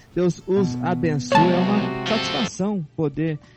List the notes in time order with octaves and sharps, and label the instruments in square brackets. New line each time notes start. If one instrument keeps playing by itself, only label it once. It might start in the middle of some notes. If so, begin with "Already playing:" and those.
[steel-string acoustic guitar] B2
[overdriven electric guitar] B1 [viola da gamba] C3 F#4 [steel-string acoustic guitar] G#3 G4 [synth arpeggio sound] C#5 A5
[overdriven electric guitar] F3 A4